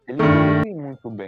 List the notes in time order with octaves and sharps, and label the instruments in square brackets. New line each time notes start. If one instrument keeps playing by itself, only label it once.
[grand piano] G2 D#3 A3